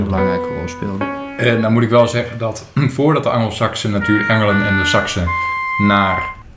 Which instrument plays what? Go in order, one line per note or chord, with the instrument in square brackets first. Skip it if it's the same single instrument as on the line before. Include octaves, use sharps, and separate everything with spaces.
[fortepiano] B3
C#4
D5
[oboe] A#4
D4
C6